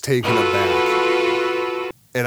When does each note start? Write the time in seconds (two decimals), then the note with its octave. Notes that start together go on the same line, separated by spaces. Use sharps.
0.23 F4 F#4 A4 B4